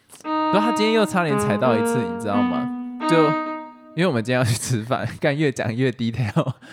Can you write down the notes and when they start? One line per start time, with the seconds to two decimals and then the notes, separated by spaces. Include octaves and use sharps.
0.26 D#4
1.29 G#3
1.63 A#3
2.32 B3
3.00 D#4